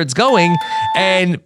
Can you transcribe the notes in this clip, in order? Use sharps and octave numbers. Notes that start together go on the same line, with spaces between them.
A5
A5
F4